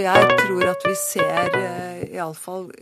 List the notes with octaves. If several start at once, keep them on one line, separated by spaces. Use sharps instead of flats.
B2 C#5
D5
C#5
B4
C#5
D5
C#5
D5
C#5
B2 B4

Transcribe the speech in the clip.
jeg tror at vi ser iallfall